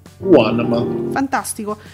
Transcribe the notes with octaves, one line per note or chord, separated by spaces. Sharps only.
A#2 G3 A#3
D#3 G3 A#3 F4 G4
G4
F#4
C#3 E3 G3 A#3 F4 G4